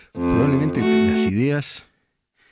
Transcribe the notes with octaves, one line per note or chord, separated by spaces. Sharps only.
F2
A3 F#4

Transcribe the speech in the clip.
Probablemente las ideas